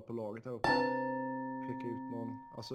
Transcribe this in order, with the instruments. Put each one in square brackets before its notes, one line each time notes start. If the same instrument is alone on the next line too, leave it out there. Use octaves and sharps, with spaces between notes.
[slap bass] C3 [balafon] C4 D4 B4 [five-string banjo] A5 [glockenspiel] A#5 A6